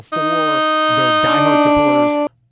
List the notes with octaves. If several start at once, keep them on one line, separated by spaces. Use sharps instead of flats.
D#4
D4